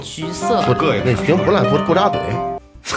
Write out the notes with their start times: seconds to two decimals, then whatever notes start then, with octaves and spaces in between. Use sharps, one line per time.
0.22 C3 D#4
0.41 G3 F4
0.60 C3 G#4
0.80 G3
0.99 C3 D5
1.17 G3
1.37 C3 D5
1.56 G3
1.64 D#5
1.75 C3 D5
1.95 F3
2.13 C3 D5
2.33 F3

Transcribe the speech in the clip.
橘色，不膈应那啥行不赖不不扎嘴，